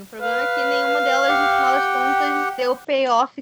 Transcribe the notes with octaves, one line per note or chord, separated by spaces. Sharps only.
B4 F5
G4 F#5 G5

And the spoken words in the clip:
O problema é que nenhuma delas, no final das contas, deu o payoff